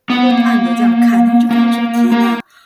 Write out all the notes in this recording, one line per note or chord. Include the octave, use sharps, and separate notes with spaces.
B3
A#3
A#3
A#3